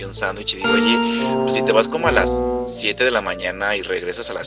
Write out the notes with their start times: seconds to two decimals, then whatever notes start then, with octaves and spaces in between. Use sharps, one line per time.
0.64 A#3 A4 A#4
1.19 C3
1.98 B2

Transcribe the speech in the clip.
y un sándwich y digo, oye, pues si te vas como a las 7 de la mañana y regresas a las